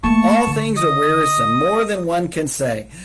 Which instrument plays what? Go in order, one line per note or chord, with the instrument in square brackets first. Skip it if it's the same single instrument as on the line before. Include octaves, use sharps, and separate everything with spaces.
[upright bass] A3 A#3 [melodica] A5 C#6
[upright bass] D3
[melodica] D#5 D#6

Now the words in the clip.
All things are wearisome, more than one can say.